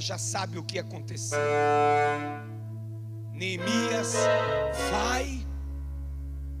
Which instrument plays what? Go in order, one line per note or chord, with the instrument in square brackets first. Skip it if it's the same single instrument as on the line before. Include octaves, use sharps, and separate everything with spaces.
[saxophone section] D3
[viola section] A#3 E4 C5
A4 B4 C5 D#5 E5 A#5
C#4 F#4 B4 F5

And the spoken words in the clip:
já sabe o que aconteceu. Neemias vai